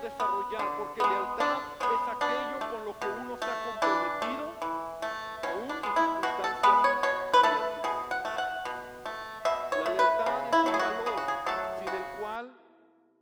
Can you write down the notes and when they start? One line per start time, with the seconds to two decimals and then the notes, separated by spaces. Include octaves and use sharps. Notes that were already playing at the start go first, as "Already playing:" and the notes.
Already playing: C#4
0.20 B3
0.59 D3
1.00 G#3 B3
1.40 D3 D4
1.80 G#3 B3 C#4
2.21 B2 D4
2.61 A3
3.02 B2
3.42 A3
3.82 E3 D4
4.22 A3
4.62 E3
5.02 A3
5.43 B2 C#4
5.69 D4
5.83 G#3 B3
5.96 E4
6.23 B2 F#4
6.44 A4
6.63 G#3 B3 B4
6.84 C#5
7.03 B2 C#5
7.33 B4
7.43 A3 A4
7.84 B2 G#4
8.11 F#5
8.25 A3
8.38 F#5
8.65 B2
9.06 A3
9.45 B2 E5
9.72 C#5
9.86 A3
9.99 B4
10.26 C#3
10.53 E4
10.66 F#3 A3
10.74 G#4
10.79 F#4
11.06 C#3 G#4
11.17 F#4
11.28 G#4
11.46 F#3 A3 A4
11.87 C#3 F#4